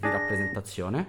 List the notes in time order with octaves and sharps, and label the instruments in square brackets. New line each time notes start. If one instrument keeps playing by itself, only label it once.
[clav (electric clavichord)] D4 G#4 [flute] A#6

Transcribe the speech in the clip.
di rappresentazione.